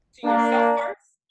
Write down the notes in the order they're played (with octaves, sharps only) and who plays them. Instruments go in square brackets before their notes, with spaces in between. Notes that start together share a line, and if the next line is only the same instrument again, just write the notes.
[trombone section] A#3 D4